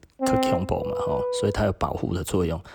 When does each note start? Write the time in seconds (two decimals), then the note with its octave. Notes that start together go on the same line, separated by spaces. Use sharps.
0.21 C4
0.75 B4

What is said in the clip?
可恐怖嘛，哈，所以它有保护的作用。